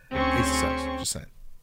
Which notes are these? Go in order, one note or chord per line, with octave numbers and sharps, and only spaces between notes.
D2 C4 C#4 G#4 C#6